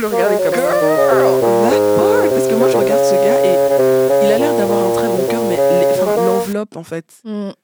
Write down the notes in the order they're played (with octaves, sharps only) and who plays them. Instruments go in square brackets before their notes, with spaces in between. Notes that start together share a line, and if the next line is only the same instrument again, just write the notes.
[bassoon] A#3
G#3
F#3
F3
D#3
C#3
C3
A#2
G#2
C3
C3
A#2
C3
C#3
C#3
C3
C#3
A#2
A#2
C3
A#2
C#3
F#3
G#3
A#3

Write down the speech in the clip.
le regarder comme ça. Girl, that part. Parce que moi, je regarde ce gars et il a l'air d'avoir un très bon cœur, mais les- enfin, l'enveloppe, en fait, Mm,